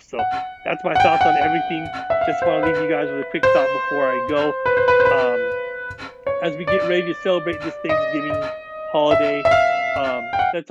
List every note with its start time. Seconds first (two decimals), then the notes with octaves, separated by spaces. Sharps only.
0.19 F#5
0.95 F#5
1.00 G5
1.21 F#5
1.41 F#5
2.10 E5
2.21 F5
2.42 C5
2.63 B4
3.43 C5
4.66 B4
4.77 C5
4.88 B4
5.00 C5
5.05 B4
6.27 C#5
6.67 D5
7.89 D#5
8.30 D#5
9.11 E5
9.45 E5
9.51 F5
10.33 G5
10.39 F#5